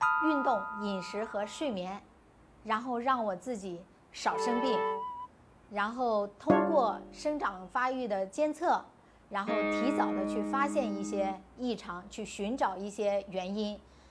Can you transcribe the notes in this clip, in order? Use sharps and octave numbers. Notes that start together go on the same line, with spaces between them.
A5 B5 D#6 F6
G3 A4 B5
G3 D4 F4 C#5
G#3 D#4